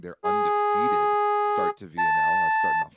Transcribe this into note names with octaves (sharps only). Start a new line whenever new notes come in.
G#4
A5